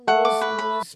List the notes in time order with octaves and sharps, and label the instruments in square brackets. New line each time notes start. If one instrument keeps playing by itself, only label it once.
[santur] A3 [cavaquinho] F#5
[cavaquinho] D6
B4
B5